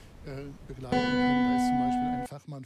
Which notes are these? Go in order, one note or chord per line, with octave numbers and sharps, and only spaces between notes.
B3